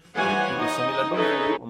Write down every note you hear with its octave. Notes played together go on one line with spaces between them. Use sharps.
E3 F3 G3 C#5 F#5 G#5
D#4 D#5
C#4 D#4 E4 G#4 A4 B4